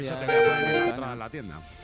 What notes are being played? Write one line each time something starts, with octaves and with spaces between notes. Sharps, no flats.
A#4 G5
A4
D#3
F4